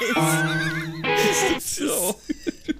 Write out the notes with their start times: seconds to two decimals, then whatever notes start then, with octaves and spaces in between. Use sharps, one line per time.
0.16 D#3 E3
1.04 C4 G#4 B4 G#5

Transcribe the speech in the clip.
ist. So.